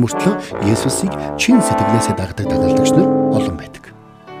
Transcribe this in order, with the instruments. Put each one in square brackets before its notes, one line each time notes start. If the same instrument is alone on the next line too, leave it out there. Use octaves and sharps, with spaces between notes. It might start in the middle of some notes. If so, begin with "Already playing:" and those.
[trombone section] D3 D#3 F#3 G#3 D4
A#1 F#2
D2
A3 C4 D4 E4
G#2 D3 C4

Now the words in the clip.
мөртлөө Есүсийг чин сэтгэлээсээ дагдаг дагалдагч нар олон байдаг.